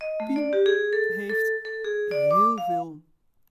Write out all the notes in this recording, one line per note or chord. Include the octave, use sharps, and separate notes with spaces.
D#5
A3
D5
G4
G#4
A4
A4
A4
G#4
D5
D6
F5